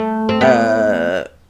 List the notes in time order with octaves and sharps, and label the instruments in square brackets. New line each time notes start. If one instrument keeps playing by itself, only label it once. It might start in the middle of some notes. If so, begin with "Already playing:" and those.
Already playing: [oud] A3
C4
B3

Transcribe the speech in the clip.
uh